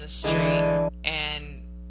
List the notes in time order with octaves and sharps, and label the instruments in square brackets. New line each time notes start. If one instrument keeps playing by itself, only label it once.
[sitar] D3 [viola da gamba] E3 [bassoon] G#3